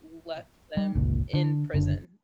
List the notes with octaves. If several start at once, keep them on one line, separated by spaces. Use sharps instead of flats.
G3
G1 C#2 A#2
D3
F#1 D3